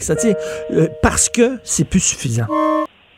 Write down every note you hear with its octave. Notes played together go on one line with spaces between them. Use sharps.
A#4 D#5
D#4 D5 C6 C#6